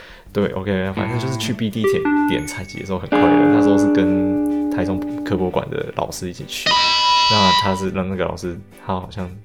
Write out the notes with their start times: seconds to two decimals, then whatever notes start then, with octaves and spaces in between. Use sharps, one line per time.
0.97 A2
1.84 G4
2.05 D4
2.39 C#7
3.12 D4 G#4
6.67 D#5 B5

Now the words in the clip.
对，OK，反正就是去 BD 点点采集的时候很快乐。那时候是跟台中科博馆的老师一起去。那他是让那个老师，他好像，